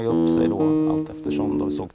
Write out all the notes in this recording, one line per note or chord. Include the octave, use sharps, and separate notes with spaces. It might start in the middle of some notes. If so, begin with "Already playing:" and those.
E2
D#3
D2